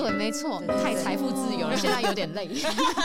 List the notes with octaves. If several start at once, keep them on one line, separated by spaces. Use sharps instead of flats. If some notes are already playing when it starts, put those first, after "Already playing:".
C#4 D4 E6 B6
G3 C4 B4 D#5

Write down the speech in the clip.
对，没错，太财富自由了， 现在有点累，